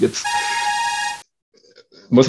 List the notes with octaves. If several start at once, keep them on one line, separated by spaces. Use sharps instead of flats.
G#5 A#5